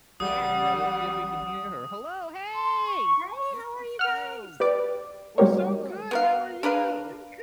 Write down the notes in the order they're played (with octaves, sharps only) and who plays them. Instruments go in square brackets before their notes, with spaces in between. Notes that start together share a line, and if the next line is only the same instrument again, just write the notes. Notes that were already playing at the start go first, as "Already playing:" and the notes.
[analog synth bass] A1 [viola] G3 [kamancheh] F#5 [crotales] D#6
[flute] C6
C#6
[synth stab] F#5 F6
G4 B4 D5
G3 G#3 F#4 G4 A#4 C#5
[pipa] B3 A#4 F5
D4 A#4 B4 F5